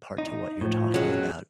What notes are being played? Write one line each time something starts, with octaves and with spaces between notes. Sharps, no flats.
D#4
A2 F3
F#3 G#3 C#4